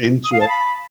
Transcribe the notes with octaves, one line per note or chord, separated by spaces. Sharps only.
D#6
F5
A5
B5